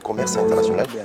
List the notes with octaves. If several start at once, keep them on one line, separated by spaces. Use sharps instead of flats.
F#3 B4
A4
A3 E4
A4
F#3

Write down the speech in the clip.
commerce international